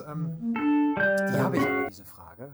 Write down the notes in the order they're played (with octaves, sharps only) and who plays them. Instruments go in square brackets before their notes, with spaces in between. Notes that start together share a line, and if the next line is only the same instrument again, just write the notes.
[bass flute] E3
A#3
[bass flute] D4 [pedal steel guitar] A4
[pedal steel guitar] G3 G6 [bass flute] D5
[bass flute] G#4
[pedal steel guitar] C#4 F#4 F5 [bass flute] G#4